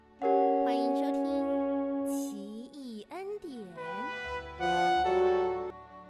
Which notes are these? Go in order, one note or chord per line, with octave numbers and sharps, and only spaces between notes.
C#4 G4 A#4 F#5
B4
F3 F#5
F#3 G3 F#4 A4